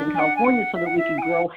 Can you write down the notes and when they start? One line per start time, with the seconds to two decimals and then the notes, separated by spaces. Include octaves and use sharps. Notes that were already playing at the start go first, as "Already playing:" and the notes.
Already playing: D4
0.15 G#5
0.19 F#5
0.36 G#5
0.44 F#5
0.74 E4 E5
0.86 F#5
0.97 E5
1.18 G#5
1.22 F#5